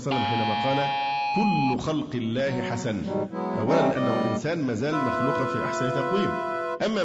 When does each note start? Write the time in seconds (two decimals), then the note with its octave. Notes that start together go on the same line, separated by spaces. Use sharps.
0.12 F5 G#5
2.43 F#3
3.03 D#2 G#2 B2 F#3 G3
3.30 F#3 G#3 B3 E4
3.65 E3 G3 A3 C4 C#4 D#4
3.95 A2 G3 D5 D#5
4.91 F4 B4 E5